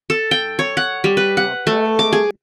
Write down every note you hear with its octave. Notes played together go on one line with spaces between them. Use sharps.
A4
G5
C#5
F#5
G3
B4
F#5
A3
D6
G#4